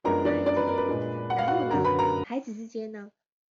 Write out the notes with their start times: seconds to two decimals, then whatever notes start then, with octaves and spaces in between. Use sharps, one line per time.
0.04 F#2 F3 G#3 B3 D4 A#4 A#5
0.25 D4 D5
0.46 D4 D5
0.56 B4
0.68 A#4
0.78 B4
0.89 A#2 G#3 D4
1.30 F#5
1.38 F5
1.48 F#4 F#5
1.71 F#2 D3 F#3 A#4 A#5
1.85 B4 B5
1.99 A#4 A#5